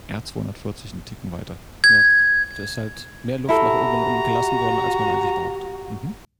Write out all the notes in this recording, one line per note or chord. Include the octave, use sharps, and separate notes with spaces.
G#6
E4 F#4 G4 A4 A#5